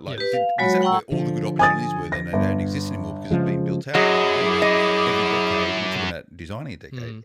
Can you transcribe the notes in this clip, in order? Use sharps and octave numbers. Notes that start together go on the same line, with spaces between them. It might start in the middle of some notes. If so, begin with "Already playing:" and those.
G4 B4
F5
F#3 G#3 F#4 C#5 B5
F#5 G5 A#5 C#6 E6
D3 F3
G#5 D#6 A6
A#6
G1
C#3 F3 G#3
F#2 F#3 E4 G#4 D#5 D6
D#5